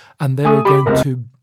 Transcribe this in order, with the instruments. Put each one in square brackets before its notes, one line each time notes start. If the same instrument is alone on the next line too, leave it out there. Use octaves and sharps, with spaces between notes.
[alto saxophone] A3 [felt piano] G#5 D#6
[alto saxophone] G4 [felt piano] B5 D6
[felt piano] F1 C#2 C3 [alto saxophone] A#4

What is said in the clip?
and they were going to